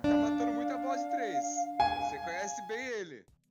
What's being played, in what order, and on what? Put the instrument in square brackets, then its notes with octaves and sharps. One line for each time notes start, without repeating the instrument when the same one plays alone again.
[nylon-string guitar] D4 [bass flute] F5
[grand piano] G#5